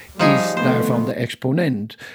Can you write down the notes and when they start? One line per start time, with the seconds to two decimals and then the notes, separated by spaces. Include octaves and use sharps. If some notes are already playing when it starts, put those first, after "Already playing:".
0.19 F3 G3 D#4 G#4
0.57 D3 A3 B3 C5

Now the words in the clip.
is daarvan de exponent.